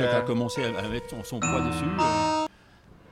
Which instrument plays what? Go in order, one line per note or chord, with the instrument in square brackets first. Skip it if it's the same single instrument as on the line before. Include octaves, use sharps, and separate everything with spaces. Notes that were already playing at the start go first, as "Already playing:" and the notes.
[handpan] B4
[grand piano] A#4 C#7
[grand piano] E2 G#2 [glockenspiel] E6 D#7 E7
[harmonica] D#4 [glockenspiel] A#5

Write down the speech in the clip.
a euh, commencé à, à mettre son, son poids dessus. euh.